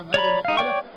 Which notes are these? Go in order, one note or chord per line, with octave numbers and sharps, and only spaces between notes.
C#5 D5 A#5 B5
D#4 F5
C#5 D5 G5 C#6